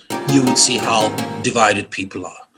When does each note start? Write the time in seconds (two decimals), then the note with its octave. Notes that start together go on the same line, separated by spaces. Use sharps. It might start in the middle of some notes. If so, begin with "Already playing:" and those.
0.10 F2 C#3 G3 D#4 G4
0.29 F4 G#4
0.47 D#4 G4
0.78 G4
0.83 G#2 D#3 G3 C#4 F4
1.00 C4 D#4
1.18 A#3 C#4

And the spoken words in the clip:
you would see how divided people are.